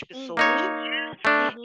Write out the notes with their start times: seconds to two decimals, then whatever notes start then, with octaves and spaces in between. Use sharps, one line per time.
0.37 A#3 D#4 C#5
1.25 A3 D4